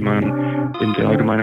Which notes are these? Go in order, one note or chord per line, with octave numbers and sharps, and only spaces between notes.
C3
C3 C#4 D4
F4 D#6
D3 C4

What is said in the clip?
man in der allgemeinen